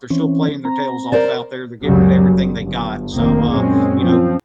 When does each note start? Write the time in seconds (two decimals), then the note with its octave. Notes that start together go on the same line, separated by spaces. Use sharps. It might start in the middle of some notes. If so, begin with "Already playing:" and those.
0.10 E3 C4 C#4
0.65 C4 A#5
1.12 A#4 C5 D5
1.83 C#2 F#2 C#3 F#3 G3
2.31 F#1
2.63 G1
3.14 F1 A#1 D#3 A#3 C4
3.52 F#2 A#2 G#3 C4 C#4
3.99 F3 C4